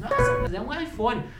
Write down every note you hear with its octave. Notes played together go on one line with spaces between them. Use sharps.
C#5
A#2 B4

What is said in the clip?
Nossa, mas é um iPhone.